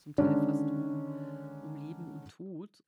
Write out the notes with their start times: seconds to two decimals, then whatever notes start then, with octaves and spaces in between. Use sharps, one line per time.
0.18 D3 D#3 G#3 C#4 D4